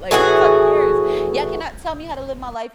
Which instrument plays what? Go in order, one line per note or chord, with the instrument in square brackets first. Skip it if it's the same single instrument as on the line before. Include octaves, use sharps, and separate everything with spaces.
[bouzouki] A2 E3 F#4 G#4